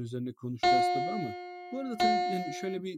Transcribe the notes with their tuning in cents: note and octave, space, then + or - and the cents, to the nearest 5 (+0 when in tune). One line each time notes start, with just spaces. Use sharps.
F4 +40
F4 +45